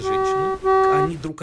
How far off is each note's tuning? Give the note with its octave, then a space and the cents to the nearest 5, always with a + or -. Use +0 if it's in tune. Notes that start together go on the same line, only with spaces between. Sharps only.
G4 -45
G4 -45